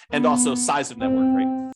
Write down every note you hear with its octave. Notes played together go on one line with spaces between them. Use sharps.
B3
C4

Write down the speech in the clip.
and also size of net worth, right?